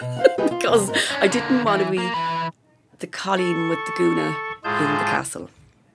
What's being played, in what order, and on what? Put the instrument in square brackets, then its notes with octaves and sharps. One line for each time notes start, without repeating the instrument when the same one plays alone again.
[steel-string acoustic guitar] B2
C5 F5 F#5
G3 G4 G#4 B4 D#5
F4
E2 C3 F3
G#2 A#4
[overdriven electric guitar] C#4 D4
D3 A#3
E3
A#3
E3 B5
[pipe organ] A4 C#6
A2 G#3 F4 G#4 A5 G6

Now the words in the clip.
because I didn't want to be the Colleen with the Guna in the castle."